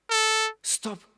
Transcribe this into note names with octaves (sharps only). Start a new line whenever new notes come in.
A4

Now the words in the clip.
Stop!